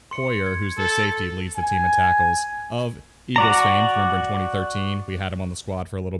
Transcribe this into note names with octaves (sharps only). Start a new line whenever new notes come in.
C6 C#7
G#6
A4
G#5
F#4 D5 A#5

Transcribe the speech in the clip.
Poyer, who's their safety, leads the team in tackles. Of Eagles fame, remember in 2013, we had him on the squad for a little